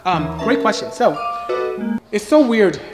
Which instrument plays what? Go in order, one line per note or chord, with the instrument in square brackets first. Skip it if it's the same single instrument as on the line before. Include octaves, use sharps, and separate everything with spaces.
[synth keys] D#2 E3 A#5 E6
C#4 A#4 B4 E5 A5
F5 D6 D#7
F#4 A4 B4 D#5 D6 E6
G#3 A#3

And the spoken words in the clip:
Um, great question. So, it's so weird.